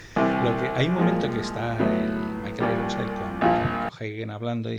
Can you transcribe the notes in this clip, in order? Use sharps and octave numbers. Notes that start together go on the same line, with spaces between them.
C2 C3 E3
A#2 F3 G#3
A2 F#3 B3 E4
C2 A#2 G3
A#1 A#2 F3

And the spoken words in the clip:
lo que hay un momento que está el Michael Ironside con, con Cohagen hablando y